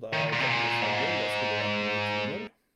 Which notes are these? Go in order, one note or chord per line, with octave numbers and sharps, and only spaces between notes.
D#3
A#2
C3
A#2
G#2